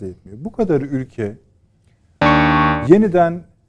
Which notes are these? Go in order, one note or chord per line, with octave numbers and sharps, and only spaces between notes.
D#2 D4 C#6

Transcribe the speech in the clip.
da etmiyor. Bu kadar ülke yeniden